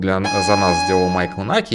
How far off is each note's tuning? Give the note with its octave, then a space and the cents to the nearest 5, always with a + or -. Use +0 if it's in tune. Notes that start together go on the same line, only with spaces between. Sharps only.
D4 -40 G#5 +0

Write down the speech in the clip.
для, за нас сделал Майкл Наки,